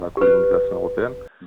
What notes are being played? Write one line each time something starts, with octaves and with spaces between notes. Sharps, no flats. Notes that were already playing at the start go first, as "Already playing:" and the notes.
G4 B4